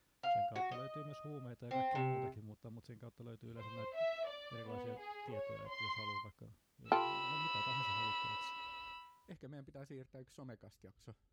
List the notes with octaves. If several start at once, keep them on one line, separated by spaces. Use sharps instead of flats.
F5
F#4
D#5
C4
C3
C5
E5
D5
B3
G#4
C#5
C6
F4 G4 A4 B5 E6